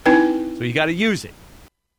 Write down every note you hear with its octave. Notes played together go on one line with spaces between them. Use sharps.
C4 D#4 E4 B4 G5